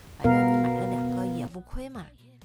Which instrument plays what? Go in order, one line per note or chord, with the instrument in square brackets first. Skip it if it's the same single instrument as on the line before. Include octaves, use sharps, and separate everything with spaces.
[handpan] B2 B3 A#4 F5